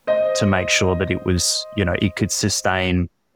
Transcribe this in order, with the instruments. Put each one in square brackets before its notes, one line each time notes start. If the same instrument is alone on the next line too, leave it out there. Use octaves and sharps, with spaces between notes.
[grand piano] C5 D#5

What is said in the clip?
to make sure that it was, you know, it could sustain